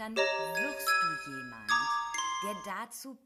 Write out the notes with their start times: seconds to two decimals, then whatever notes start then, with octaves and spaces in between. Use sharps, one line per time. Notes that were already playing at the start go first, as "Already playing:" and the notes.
0.16 G4 C#5 D#5 A#5
0.55 G#6 D#7
0.87 E6 G#6 D#7
1.69 A#5 D6 D#6 G#6
2.14 C6 C7